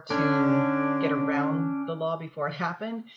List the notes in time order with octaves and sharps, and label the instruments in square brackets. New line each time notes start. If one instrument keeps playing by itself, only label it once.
[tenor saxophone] D3 [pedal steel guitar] C#4 D4